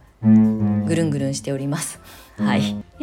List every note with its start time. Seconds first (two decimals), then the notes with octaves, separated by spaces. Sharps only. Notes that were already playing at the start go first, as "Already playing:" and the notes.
0.24 A2
0.60 G#2
2.39 G#2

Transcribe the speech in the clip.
ぐるんぐるんしております。はい、